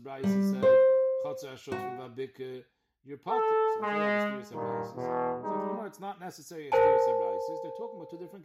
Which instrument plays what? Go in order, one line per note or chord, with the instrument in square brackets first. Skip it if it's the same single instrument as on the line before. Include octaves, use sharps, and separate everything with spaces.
[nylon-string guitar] G3
C5
F#4
[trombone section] A4
G#3
G2 A#2 D#3
E2 B2
G3 G#3 D#4
[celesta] A#4 C5 G#5 A5